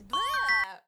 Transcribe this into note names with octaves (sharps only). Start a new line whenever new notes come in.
C#6
G6
B6